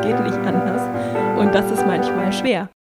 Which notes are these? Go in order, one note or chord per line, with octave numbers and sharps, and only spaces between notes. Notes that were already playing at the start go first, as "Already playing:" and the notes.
Already playing: A#2 G4
B3
G3
B3
B3
A#2
G3 A4
A#2
G4
G3
B3 G4
B3
G4
G3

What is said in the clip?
geht nicht anders. Und das ist manchmal schwer.